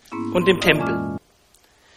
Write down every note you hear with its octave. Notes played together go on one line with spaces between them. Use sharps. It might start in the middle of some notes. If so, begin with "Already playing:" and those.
G#2 A#3 B3 C#4 E4
C6
E3 A#3 F4 D5 D#5 D#6
F2 A#2 G#3 C#4 D6 F6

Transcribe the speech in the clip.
und dem Tempel.